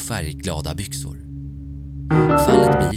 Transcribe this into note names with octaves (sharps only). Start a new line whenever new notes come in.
B2 D#3
D4 E6
G3 A#3 D4 F#4
D2